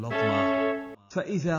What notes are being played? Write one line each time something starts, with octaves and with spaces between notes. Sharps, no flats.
C#4 A4 C#5 E5